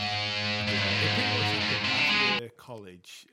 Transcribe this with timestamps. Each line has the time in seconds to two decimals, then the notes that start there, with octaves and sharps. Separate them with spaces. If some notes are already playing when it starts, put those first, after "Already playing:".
Already playing: G#2
0.68 G#2
0.78 G2
0.90 G#2
1.61 G#2
1.85 C3
1.97 D3
2.09 G#3